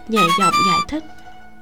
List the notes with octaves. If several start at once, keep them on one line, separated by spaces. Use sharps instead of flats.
D#6
C#6
E6
D6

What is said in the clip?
nhẹ giọng giải thích.